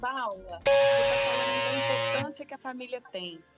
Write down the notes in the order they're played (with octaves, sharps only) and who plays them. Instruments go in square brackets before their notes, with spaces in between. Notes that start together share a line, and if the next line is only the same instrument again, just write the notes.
[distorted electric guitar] A#2 G#5 [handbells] C#5